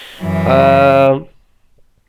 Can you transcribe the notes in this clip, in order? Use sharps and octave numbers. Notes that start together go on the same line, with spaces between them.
F#2 E3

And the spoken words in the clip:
Uh,